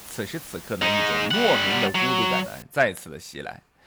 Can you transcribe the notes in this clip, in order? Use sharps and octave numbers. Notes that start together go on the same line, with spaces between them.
G#3 D#4
G3 F#5
F#3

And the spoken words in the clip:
此时此刻呢，一种莫名的孤独感呢，再次的袭来。